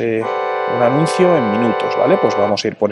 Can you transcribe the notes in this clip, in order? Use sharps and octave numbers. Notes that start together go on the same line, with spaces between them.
G4 A4 B4 C5 D5 F#5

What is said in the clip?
eh, un anuncio en minutos, ¿vale? Pues vamos a ir por